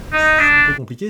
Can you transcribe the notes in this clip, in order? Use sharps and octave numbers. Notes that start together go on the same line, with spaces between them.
D#4
D4